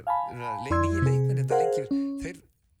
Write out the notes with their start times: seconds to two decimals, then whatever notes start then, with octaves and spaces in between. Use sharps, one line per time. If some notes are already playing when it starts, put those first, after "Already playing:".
0.07 F5 G#5 A5 B5
0.70 F2 E4 D5 C6 E6 G#6
1.02 C3 G#4
1.50 G#4 A#4 C5 F5 F#5
1.91 C#4